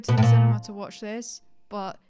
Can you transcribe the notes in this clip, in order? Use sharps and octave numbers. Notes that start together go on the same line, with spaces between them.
B2
A2
A#2